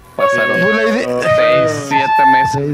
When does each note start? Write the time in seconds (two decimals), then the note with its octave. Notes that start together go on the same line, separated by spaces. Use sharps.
0.19 C#5
1.24 D#5
1.92 A5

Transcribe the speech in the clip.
Pasaron Pues la idea- Oh, seis, pero- siete meses, Seis.